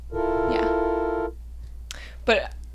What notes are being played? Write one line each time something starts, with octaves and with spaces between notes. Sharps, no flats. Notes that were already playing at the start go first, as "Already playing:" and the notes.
E4 F4 A4 A#4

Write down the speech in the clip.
yeah But